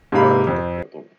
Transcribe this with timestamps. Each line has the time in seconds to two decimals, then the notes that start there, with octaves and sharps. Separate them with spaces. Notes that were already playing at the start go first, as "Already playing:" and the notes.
0.12 G#2 C3 A#3 F5 B5
0.47 F2 C4